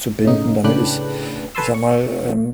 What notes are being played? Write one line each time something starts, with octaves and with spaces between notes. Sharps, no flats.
A2 C#3 D#4
A2 C#3 D4 B4 G5 F#6
A4 B4 G#5 A5 C6 E6
C#6